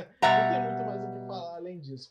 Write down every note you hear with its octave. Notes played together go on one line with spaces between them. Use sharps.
B2 G3 E5 F#5 A#5